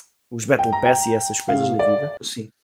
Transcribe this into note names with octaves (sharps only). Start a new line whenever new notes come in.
G5
A#5
G5
F5
D5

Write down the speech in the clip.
os battle pass e essas coisas da Hum. vida sim.